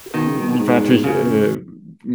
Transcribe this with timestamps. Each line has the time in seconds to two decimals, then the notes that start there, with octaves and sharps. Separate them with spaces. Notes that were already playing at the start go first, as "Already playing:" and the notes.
0.14 B2 D#3
0.25 C#3
0.37 B2
0.48 B2
0.59 G#2
1.04 F#2 C#3
1.14 E2
1.26 F#2